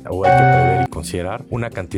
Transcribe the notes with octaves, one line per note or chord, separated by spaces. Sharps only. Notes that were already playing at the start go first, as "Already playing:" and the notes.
C3 C#5 F#5 G5